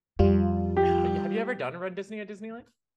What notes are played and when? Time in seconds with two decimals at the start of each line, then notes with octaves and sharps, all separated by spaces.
0.19 F2 G3 F4
0.77 G4